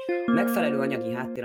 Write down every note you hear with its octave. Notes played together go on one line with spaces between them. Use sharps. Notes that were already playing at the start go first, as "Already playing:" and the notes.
Already playing: C5
F4
A#3
A#3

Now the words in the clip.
A megfelelő anyagi háttér,